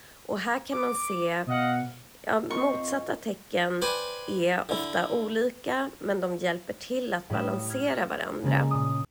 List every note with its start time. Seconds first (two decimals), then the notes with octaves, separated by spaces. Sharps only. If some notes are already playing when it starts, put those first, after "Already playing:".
0.72 D6
1.47 B2 D#5 F5 F#5
2.51 G#1 C4 F4 A#4 D#5 C#6
3.82 B4 C5 D5 G5 G#5 B5
4.69 D3 E4
7.30 A2 G3 D#6 E7
7.69 F6 G#6
8.43 C#3 G#3 A#3 C#4
8.71 A#2 D#6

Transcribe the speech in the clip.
Och här kan man se ja, motsatta tecken är ofta olika men de hjälper till att balansera varandra.